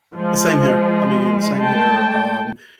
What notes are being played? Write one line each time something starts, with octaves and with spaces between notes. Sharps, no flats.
F3 G#3
A3 G5 A5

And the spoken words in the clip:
Same here. I mean, same mm-hmm. here. Um,